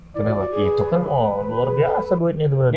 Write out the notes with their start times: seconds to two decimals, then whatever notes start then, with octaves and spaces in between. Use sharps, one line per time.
0.15 E4 D5
0.27 F#4
0.40 F#4
0.52 G#4
0.65 B4
1.63 G#4
1.87 A4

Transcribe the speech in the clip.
Kenapa? Itu kan oh luar biasa duitnya itu berarti.